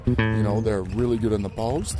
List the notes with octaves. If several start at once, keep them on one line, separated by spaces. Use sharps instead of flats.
B2
A2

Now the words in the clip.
You know, they're really good in the post.